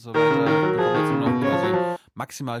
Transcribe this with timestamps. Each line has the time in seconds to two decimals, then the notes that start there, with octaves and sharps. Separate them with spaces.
0.14 D#3 A#4
0.31 C#3
0.46 D#3 A#4
0.63 F#3
0.78 F3 G#4
0.95 D#3
1.10 C#3
1.26 B2
1.42 C#3 C#5
1.52 F3
1.63 F#3
1.73 F3